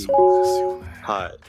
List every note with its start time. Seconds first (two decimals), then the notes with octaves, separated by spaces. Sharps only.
0.09 C#5
0.14 G#5
0.18 F#4